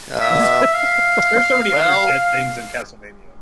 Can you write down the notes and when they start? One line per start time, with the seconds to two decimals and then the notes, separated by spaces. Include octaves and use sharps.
0.21 E5
0.74 F5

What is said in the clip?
Uh, There's so many Well- other dead things in Castlevania.